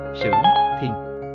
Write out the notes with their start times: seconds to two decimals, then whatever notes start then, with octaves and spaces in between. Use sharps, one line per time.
0.21 C5
0.33 A5
0.44 G#5
0.56 G#5